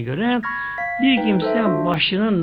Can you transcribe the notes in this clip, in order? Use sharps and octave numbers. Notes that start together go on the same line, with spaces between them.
B5 C#6 F6 G#6 A#6
F5 B6
D#4 B4 G5
A4 C5 E5
D4 F4 F#4